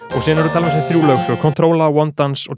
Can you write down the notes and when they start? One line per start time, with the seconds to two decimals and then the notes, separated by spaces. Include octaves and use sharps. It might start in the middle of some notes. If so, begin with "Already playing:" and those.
Already playing: A#4
0.10 D#2 C5
0.36 D#2 D5
0.63 C3 F5
0.90 F3
1.02 G5
1.16 F3